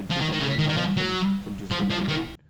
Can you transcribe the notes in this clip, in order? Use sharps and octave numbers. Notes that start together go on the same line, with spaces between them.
F3
D#3
D#3
C#3
D#3
D#3
F3
F#3
F3
F3
D#3